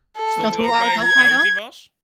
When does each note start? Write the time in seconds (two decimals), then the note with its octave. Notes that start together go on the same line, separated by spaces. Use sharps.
0.17 A4
0.65 A#5
1.02 G#6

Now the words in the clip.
Stond er ook hoe oud bij was hoe hij oud hij was?